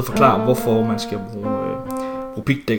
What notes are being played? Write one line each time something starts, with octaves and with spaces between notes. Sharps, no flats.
A3
A#3
C4
C4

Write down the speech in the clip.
og forklare, hvorfor man skal bruge, øh, bruge pigdæk.